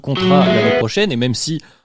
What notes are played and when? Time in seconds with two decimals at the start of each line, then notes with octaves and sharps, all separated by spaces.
0.17 F#3
0.42 F#3
0.46 G#3 E5
0.61 B3 B4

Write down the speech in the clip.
contrat l'année prochaine, et même si